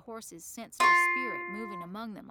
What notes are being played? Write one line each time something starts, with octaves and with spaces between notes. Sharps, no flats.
F4 C#6